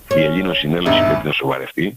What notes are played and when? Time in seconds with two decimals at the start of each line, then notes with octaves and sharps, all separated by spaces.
0.11 C#4
0.86 G#1 E2 G2 D#4 E5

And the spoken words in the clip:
Η Ελλήνων συνέλευση πρέπει να σοβαρευτεί.